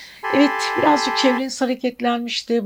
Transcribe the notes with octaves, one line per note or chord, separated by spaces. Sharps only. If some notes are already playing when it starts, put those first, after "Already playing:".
G4 A4 G#5 A5 B5 C6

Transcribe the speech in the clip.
Evet birazcık çevreniz hareketlenmişti.